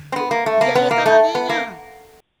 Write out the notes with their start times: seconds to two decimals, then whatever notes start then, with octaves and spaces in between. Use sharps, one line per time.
0.12 C4
0.16 B3
0.31 A#3
0.46 A3
0.61 A#3
0.75 B3
0.91 A#3
1.06 A3
1.35 B3
1.49 A#3